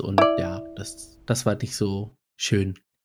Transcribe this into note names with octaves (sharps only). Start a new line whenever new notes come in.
E4 D5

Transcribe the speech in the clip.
Und ja, das, das war nicht so schön.